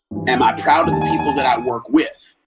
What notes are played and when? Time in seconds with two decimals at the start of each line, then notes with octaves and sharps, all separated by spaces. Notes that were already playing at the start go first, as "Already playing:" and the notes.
0.11 G#1 G2 E3
0.47 G5
0.83 F1 D#2 D#3 G3 G#5
0.93 A5
1.01 G#5
1.10 A5
1.19 G#5
1.28 A5
1.38 G#5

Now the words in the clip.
Am I proud of the people that I work with?